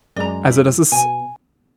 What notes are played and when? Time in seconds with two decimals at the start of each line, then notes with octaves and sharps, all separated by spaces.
0.16 F#2 G#3 D5 A#5
0.50 E4
0.92 B2 G#5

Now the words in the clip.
Also das ist